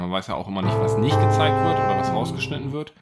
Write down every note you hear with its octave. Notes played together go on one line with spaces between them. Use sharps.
C2 A2
G#2 C4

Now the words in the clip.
Man weiß ja auch immer nicht, was nicht gezeigt wird oder was mhm. rausgeschnitten wird.